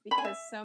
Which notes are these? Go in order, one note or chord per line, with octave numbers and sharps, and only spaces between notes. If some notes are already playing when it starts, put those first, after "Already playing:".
B5
G#5
E5